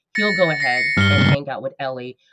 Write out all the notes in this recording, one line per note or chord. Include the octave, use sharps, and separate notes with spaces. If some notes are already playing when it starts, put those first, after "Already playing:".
A6 A#6 C#7
A#6 C7
C#7
G2 F6 G7
C#2 G2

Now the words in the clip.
he'll go ahead and hang out with Ellie.